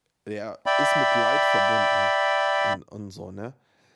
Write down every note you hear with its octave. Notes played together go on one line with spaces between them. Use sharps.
D5 E5 G5 B5